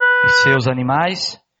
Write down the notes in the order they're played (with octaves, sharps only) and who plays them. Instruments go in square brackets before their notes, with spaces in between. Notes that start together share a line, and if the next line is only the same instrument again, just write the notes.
[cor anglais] B4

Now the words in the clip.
e seus animais,